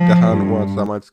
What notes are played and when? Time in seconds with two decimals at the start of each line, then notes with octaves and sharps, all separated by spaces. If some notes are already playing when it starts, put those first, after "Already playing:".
Already playing: F3
0.31 G2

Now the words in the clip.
der HNO hat damals